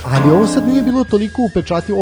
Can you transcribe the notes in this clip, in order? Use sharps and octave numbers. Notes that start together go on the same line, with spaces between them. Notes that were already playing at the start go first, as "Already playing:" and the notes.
F2 F3 G#3 D4